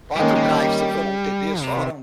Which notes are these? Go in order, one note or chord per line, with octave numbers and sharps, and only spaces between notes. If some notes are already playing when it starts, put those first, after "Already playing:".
G3
D#3 G#3 A#3 C#4
G#3
G3
C3